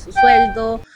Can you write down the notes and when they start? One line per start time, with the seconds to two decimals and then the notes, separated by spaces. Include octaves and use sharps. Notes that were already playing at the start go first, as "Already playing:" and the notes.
0.17 G5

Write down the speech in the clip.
su sueldo